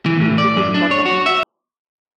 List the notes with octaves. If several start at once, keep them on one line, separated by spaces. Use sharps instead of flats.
E3
A2
D5
F#2
D4
C#5
F#4
E5